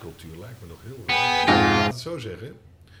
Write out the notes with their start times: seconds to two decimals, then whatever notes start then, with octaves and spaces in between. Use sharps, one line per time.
1.10 B3 G#4 G5
1.48 F2 G#2 F4 A#6